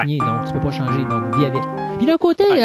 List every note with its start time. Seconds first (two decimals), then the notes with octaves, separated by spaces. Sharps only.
0.20 D#3 D6
0.37 C4
0.54 D#3
0.71 C4
0.88 A#2 D6
1.05 A#2
1.10 D6
1.22 C4
1.33 D6
1.38 C4
1.55 D#3 C6
1.72 G3
1.77 G#5
1.89 G3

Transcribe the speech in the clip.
signée, donc tu peux pas changer. Donc, vis avec. Puis d'un côté, Ouais.